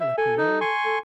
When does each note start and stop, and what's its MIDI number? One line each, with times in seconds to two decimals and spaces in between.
0.01 0.17 76
0.18 0.71 69
0.18 0.34 80
0.38 0.59 63
0.61 0.99 80
0.61 0.99 84
0.61 0.99 85
0.85 0.97 69